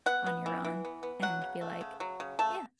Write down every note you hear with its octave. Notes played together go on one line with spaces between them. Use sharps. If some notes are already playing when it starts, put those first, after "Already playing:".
B3 F#5
B3
E3
E3
B3
B3
F#3 F#5
C#3
A3
C#3
F#3
C#3
A3 A5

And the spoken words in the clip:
on your own and be like, yeah.